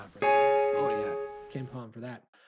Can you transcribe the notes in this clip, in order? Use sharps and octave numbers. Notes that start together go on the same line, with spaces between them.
G#4 C#5 G#5